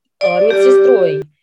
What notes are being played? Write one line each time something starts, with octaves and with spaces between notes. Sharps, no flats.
D5
G4